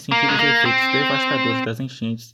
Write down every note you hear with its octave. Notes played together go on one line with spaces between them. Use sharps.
A#3
G#3
A#3
C4